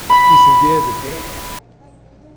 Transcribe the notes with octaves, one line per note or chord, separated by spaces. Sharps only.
B5